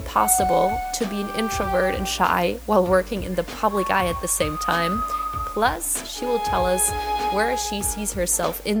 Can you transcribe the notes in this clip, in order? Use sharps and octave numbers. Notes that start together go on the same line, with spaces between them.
F#5
G4
C#6
D#6
G#4 G#5